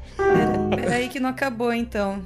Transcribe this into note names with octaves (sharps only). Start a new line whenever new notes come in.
G4
G#2 D#3 F#4